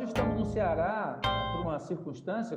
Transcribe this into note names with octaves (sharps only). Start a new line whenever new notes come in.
A1 D#2 A2 F3 G#3 C#4 D4
A#1 A2 G3 C4 C5